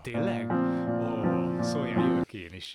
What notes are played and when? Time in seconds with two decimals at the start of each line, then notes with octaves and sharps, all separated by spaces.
0.14 A#2
0.50 F3 C4
0.87 A#2
1.24 F3 C4
1.59 A#2
1.96 F3 C4